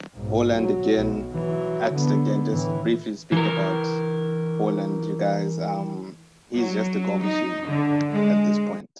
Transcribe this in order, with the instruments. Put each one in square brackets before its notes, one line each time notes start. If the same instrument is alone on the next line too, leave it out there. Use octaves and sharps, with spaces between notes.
[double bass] B1 G#2
F#3
B1 B2
E3 F#3
D3 B3
A2 E3
[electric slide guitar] E3 A#4
[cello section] F#3
D#4
D3
G#3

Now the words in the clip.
Haaland again, at again, just briefly speak about Haaland, you guys. Um, he's just a goal machine at this point.